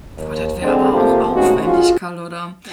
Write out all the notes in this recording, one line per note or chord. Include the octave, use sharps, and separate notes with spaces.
D#2
D3 G#3 C4
C3 F3 A#3 G4 A4
B2 G#3 A3 C#4 D#4 F#4
F4 G#4